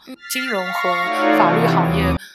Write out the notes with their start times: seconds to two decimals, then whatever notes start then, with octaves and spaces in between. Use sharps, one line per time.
0.16 F6 A6 B6 C7
0.59 F5 C#6 A#6
1.00 A3 D#4 F4 F#4 C#5 D5
1.30 C3 E3
1.81 D#2 D6 D#6